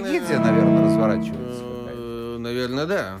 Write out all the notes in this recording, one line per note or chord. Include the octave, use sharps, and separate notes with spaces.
D#3 F#3 A3 E4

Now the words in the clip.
Трагедия, наверное, разворачивается. Э, наверное, да.